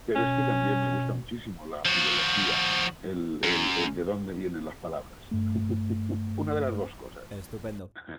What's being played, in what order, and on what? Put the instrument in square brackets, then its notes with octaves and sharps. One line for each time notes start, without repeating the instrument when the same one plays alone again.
[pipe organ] B2 [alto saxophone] C#4
[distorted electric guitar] F3 F#4
F#2
[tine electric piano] G2 A3